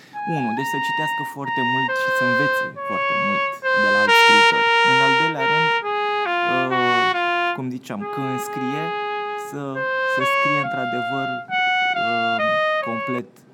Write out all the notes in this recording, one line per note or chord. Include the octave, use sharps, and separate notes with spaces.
G#5
A#5
A#5
C5
C#5
C5
A#4
A#4
A#4
G#4
F4
F#4
F4
G#4
G#4
C5
C#5
F5
F#5
F5
D#5
C#5